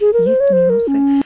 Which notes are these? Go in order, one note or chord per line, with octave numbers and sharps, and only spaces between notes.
G#4
A#4
C5
C#5
C5
A#4
C#4